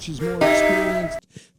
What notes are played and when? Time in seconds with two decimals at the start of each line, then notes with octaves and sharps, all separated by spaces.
0.20 A#4
0.41 D#4 G4 E5